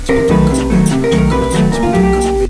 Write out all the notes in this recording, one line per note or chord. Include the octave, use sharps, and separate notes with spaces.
C3 A#4
D#3 F#3 A3 B4
C3
D#3 F#3 A3
C3
A#4
D#3 F#3 A3
A#4
C3 B4
D#3 F#3 A3
A#2 A#4
F4
F#3 A3 G4
G4
A#2